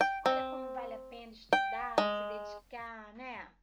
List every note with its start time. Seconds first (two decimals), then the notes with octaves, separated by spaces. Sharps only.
0.01 G5
0.26 C4
1.53 G5
1.98 G#3